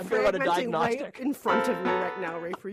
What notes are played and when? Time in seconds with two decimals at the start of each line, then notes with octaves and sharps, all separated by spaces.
1.48 C4 F4 A4 A#4 B5
1.85 B3 A4 C#5 A#5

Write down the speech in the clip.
I'm going to run a fragmenting diagnostic. right in front of me right now, Rafer.